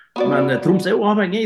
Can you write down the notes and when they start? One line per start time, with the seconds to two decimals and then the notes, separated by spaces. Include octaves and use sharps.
0.16 B3 F#4 D5